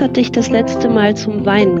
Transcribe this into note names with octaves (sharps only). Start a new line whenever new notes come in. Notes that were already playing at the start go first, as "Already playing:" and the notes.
Already playing: E2 C3 F3
F2 E3 C4
C4
E4
G4
A2 E3
E2 C3 E3
C5